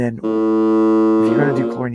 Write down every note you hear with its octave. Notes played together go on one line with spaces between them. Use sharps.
A2
A#2
C#3
A#2